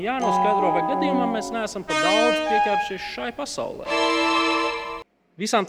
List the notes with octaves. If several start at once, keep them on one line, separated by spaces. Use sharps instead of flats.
F#3 G#4 F5 G5 B5
D#4 G#4
F#3 C#4
D#4
G#5
E4 A#4 D5 A5 C6 E6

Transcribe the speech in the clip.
jānoskaidro, vai gadījumā mēs neesam pa daudz pieķērušies šai pasaulē. Visām